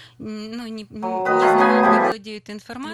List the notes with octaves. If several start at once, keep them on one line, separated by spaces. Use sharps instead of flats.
F#3
D#3 B4 D#5
D#3 A3 E4 F4
C#3 B3 G#5
A2 F3 G3 G4